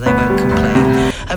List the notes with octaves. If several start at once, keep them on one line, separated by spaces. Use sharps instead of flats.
D2 B3 B4
G3
D2
C3